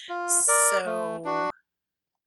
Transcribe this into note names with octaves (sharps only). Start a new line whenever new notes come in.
F4
A#4 D5
A3
D4 F#4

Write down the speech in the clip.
So